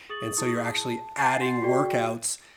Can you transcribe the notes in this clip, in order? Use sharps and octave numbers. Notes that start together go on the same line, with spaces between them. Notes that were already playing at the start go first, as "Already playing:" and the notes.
G#4 D#6 A6 F#7
E4 G#4 D#6
A5
F#5 G#5 G6 A6 C7
C6 C7
F#4 G#4 D5 G5